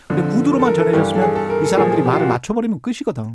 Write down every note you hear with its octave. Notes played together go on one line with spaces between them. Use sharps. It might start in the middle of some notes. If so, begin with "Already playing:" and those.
F2 D3 F3
A#4
A4
A#4
A4
G2 E3 G4
A4
G#4
A4
A#4
A4
A#2 F3 G#4
G#4
G4
F4
F#4